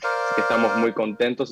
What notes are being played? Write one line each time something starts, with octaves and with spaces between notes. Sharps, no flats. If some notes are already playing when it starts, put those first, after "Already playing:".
A#4 C5 D5 F5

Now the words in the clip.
Así que estamos muy contentos.